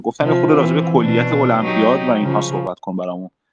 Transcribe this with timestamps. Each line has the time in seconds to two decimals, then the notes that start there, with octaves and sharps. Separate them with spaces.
0.21 C3 F3
0.51 E3 C4
1.00 B2 D4
1.64 F#3 D#4 G4
2.21 C#3 F3